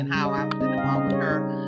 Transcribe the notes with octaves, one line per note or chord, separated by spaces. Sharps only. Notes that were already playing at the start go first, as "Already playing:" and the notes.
Already playing: C#3
G3
D#5
D#4
C4 D#5
F5
C#3
D#5
G3
C#5
D#4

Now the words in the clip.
and how I've been involved with her,